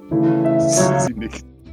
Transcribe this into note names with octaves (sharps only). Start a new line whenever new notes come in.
C#3 E3 A3 E4
E5
C#2 C#3 F#3 C#5